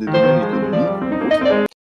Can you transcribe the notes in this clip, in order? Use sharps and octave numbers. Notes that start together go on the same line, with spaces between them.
D#3
F3 C5
D#3
F3
G#3
C4
G#3
F3 D5
G3
C4
D#4
A#3
D#4 D#5
C4
D5
G#3